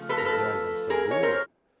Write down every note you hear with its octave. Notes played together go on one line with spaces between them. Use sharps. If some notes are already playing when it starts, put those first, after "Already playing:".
Already playing: C#3 F3 A3
A4 B4
A#4
A4 B4
G#4 A#4
C#5
A#4 C5